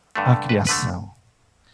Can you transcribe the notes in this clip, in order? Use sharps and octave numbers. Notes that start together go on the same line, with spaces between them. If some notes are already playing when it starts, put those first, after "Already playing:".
G2 D3 A3
B4
D3 A3 B4